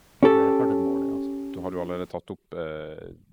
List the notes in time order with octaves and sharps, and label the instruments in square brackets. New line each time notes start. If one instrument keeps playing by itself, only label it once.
[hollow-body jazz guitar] C#4 G4 A4